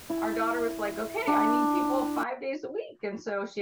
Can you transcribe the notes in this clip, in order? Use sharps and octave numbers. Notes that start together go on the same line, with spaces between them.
E4
D4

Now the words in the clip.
our daughter was like, "Okay, I need people five days a week," and so she